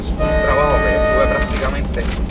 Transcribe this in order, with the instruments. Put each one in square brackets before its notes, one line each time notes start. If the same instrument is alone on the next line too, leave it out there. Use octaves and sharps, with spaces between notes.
[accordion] D3 D#5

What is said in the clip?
es un trabajo que yo estuve prácticamente